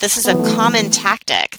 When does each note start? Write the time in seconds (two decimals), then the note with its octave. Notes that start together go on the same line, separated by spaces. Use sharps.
0.25 B3
0.30 F#3
0.35 E3
0.39 A3